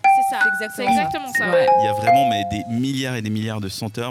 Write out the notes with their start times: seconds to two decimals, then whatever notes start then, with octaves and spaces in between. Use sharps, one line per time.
0.04 G5
0.41 F#6
0.87 G5
1.35 A#6
1.53 C5
1.68 G#5
2.07 F5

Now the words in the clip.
C'est ça. C'est exactement ça. exactement ça. ouais. Il y a vraiment mais, des milliards et des milliards de senteurs.